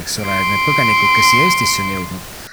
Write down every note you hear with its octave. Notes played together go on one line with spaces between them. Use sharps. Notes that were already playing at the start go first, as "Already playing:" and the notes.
C6 D7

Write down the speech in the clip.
eks ole, need põgenikud, kes siia Eestisse on jõudnud,